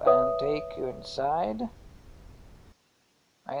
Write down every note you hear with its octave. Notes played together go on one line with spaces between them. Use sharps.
B4 C#5 E5 D#6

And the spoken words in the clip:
and take you inside. А